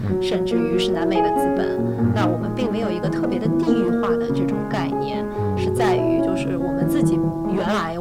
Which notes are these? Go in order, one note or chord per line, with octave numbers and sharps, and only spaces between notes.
F#3
F#3
A#3
F#3
E4
G#4
C#4
F#3
A#2
A#2
D#4
G#3
G#3
G#3
E3
B3
E3
A#3
A#3
A#3
C#3
G#3
C#3
G#4
G#3
G#4
B2
B2
E4
C#4
C#3
C#4
E3
E3
E3
G#3
G#3